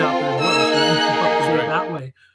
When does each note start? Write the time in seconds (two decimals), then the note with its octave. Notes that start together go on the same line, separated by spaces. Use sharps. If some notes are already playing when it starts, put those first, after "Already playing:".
Already playing: C4 F4 A4
0.39 A#3 D#4 G#4 E6
0.75 F#6